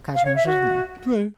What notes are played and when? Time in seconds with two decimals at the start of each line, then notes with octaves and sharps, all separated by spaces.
0.15 F5
0.25 C#5
0.36 E5
0.46 F#4